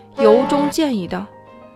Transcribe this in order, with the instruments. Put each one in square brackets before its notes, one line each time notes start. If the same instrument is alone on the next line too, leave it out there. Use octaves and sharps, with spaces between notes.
[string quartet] D3 F#3 A3 D4 A4 [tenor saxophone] C#4